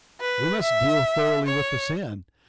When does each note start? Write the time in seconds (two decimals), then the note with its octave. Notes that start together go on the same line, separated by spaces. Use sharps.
0.20 B4
0.62 E5
1.47 C#5